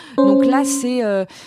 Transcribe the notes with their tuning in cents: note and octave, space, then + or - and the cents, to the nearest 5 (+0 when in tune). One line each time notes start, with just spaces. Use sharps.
C#4 +0 C5 +0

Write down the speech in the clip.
Donc là, c'est euh,